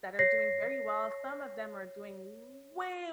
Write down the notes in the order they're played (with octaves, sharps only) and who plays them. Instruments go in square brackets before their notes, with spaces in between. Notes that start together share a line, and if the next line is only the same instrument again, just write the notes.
[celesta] C#5 A#6 C7